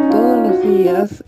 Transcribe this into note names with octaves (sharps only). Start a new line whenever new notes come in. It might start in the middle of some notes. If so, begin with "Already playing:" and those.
Already playing: C#4 D#4
F4
F#4
F#4
F4